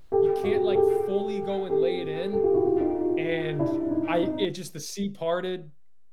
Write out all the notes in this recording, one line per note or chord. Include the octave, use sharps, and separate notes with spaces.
G4 A4
F#4 G#4
G4 A4
G4 A4
G4 A4
F4 G4
E4 F#4
F4 G4
D#4 F4
D4 E4
D#4
D#4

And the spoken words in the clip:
You can't like fully go and lay it in. And I, it just, the sea parted